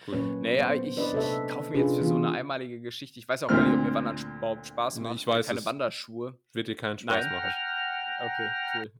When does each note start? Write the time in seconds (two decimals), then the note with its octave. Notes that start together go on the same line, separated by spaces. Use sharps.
0.12 A#2 F#3 A#3 C#4 B4 C#5
0.57 B3 C5
0.96 D4 B4 D5 D#5
1.13 C3 A4 C#5 E5
1.74 C3 C#4 D4 F4 G#4 B4
2.00 D3 E3 B3 F4
3.49 D2 A#2 C4 F6
7.11 F#5 G5 A#5 F6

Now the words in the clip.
Cool. Naja, ich, ich kaufe mir jetzt für so eine einmalige Geschichte, ich weiß auch gar nicht, ob mir Wandern überhaupt Spaß Nee, macht. ich weiß Keine. Wanderschuhe. Wird dir keinen Spaß Nein. machen. Okay, cool.